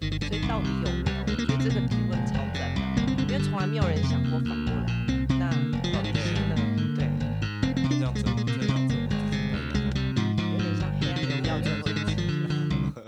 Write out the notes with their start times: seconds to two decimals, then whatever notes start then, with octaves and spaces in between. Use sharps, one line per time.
0.01 G1 D#3
0.11 D#3
0.21 G1 D3
0.32 D#3
0.42 C2
0.64 C3
0.85 C2 F3
1.06 C2 G3
1.27 D2 G#3
1.38 A#3
1.49 C3 C4
1.60 C4
1.69 A#1 A#3
1.91 A#2 G#3
2.12 F1
2.34 F1
2.54 C3
2.76 C2
2.97 G1 A#3
3.07 C4
3.18 D3 C4
3.28 G3
3.39 D3
3.60 D3
3.81 F2 G#3
3.96 G#3
4.03 C3
4.10 A#3
4.23 D2
4.45 D2
4.67 A#1
4.87 A#2
5.08 C2 C4
5.29 C3 C4
5.51 D3 A#3
5.73 F1
5.84 F3
5.93 G#1 G3
6.04 D#3
6.14 G#2 D#3
6.25 F3
6.35 G#1 G3
6.56 G#2 A#3
6.77 D3
7.00 G1
7.20 G#1
7.42 G#2
7.62 F1 C4
7.77 C4
7.84 C3
7.91 D4
8.05 C2
8.15 G#3
8.26 A#2 G3
8.37 G#3
8.47 C3 A#3
8.61 G#3
8.68 C3
8.76 C4
8.89 G1 A#3
9.10 G1 G#3
9.32 C3
9.53 D2
9.74 C2 G#3
9.95 C3 G3
10.16 G#2 F3
10.37 G#2 F3
10.59 G2
10.80 G1
11.01 C3 D#3
11.16 D#3
11.23 C3
11.30 D3
11.44 G#1 D#3
11.65 G#2 D3
11.86 G#2 D#3
11.96 D3
12.07 G#1 D#3
12.18 F3
12.28 D3
12.50 D3
12.70 C2